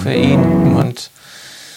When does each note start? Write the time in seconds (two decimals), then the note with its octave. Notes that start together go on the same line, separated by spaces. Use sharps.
0.14 F#2 F#3 B3
0.34 E3
0.52 C#3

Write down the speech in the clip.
für ihn. Mhm. Und